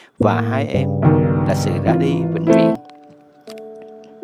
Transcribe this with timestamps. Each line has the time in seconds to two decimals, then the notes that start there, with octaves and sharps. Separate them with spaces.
0.20 A2 A#3
0.74 G2 C#3
1.02 B1 D#3
1.86 G#1 E3 F4
2.47 A3 C4 E4